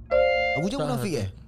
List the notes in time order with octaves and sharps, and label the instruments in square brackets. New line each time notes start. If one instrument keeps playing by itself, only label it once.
[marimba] C5 D5 [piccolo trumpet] F5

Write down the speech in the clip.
Abuja munafik eh?